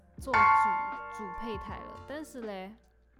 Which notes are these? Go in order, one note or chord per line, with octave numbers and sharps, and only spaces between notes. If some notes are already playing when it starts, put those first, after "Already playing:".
A5 C6 C#6 F6 C7 C#7